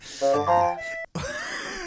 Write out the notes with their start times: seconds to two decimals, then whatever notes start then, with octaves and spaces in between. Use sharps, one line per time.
0.21 C#3
0.33 D3 D6
0.47 F3 A#5
0.61 G5
0.76 E5